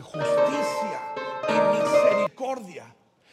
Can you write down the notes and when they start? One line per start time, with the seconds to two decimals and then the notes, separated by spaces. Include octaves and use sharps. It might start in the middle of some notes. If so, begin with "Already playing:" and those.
0.14 D#5
0.20 D#3 A#3 D#4 A#4 D5
0.37 A4 C5
0.53 A4 C5
1.16 A4 C5
1.43 D#5
1.48 D#3 A#3 D#4 A#4 D5
1.80 D#5
1.87 D5
1.94 C5 D#5
2.11 C5